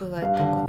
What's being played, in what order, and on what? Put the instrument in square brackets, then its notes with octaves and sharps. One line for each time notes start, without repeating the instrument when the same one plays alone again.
[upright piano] G2 F5
D3